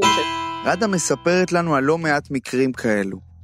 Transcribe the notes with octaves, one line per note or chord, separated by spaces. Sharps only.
E4 B4 G5 C6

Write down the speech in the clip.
ראדה מספרת לנו על לא מעט מקרים כאלו.